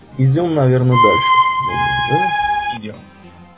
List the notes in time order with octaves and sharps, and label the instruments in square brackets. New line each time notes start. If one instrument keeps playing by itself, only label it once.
[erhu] C6
G#5